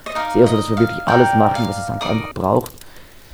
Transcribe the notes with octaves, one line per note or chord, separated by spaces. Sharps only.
D#5
D#4 A#4 D5 F5
D#5
F5
D#4 A#4 D5 G5
F5
D#4 A#4 D5 D#6